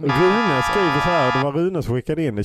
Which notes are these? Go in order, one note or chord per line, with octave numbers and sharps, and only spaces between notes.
F5 G#5 A5 B5 D6 D#6